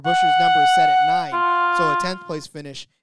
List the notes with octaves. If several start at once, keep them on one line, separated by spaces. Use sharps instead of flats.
F#5
F4